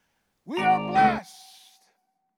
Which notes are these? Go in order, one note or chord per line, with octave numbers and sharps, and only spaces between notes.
G#1 D5 A#5
C#2 A2 A3 A4 B4 D#5